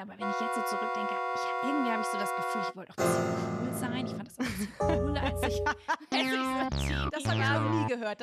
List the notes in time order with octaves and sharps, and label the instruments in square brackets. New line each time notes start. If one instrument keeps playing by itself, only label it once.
[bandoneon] F#4 B4 F5
[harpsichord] A1 F#2 C3 F3 G3 C5
[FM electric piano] B1 F2 G#4 D5
[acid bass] C4
C#2
A2